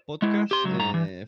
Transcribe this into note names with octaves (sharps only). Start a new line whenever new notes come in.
G#3 E4
G4 C6
C#2 F#3
G2 A#5
E3